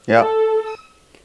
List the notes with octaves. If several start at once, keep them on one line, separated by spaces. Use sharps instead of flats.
A4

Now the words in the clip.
Ja.